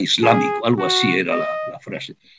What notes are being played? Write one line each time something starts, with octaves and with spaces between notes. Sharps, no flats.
G#4
F#4
D#5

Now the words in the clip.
islámico, algo así era la, la frase.